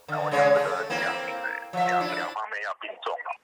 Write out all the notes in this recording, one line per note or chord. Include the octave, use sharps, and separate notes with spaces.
D3
C#3 G#3 C#5
A3
A#3 C4 E4
F3 E5
D4 E4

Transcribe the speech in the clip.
那我想这个两两两方面要并重。”